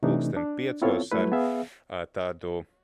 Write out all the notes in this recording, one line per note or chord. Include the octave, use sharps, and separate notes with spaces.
C3 E3 A3 D4 D#4
D4
B3 C4 E4 F4 A4 C#5
F#3 G3 A3 E4 B4
B3 G#4 E5 F5